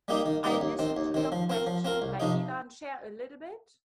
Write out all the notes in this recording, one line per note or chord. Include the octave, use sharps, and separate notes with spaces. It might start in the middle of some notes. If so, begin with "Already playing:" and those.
G3 A#3 D#4 G4
D#3
G3 A#3 D#4 G4
D#2
D#3 C4
D#2
D#3 C4
F3
C4 F4 A#4
F3
C4 F4 A#4
C2
C3 F3 D#4